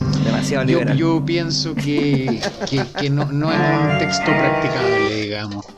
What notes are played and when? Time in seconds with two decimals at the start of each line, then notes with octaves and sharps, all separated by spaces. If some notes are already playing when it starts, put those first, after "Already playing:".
0.01 D3 G3 B3 C4
3.47 D3
3.85 F#2 F5
4.21 D#3 E3
4.77 G4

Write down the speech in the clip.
Demasiado yo, liberal. yo pienso que, que- que no, no es un texto practicable, digamos.